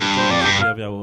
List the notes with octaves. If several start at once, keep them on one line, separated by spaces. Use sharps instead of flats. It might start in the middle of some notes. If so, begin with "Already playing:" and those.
Already playing: G2
C5
F2 D5
G2 G4
F5